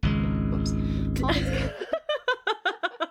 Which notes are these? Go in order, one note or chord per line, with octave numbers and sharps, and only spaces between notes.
G#1 C#2 G#3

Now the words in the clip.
Whoops. Holmes,